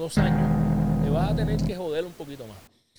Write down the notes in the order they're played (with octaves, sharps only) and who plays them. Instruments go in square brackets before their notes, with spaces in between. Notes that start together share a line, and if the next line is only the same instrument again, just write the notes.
[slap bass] E1 D#3 G#3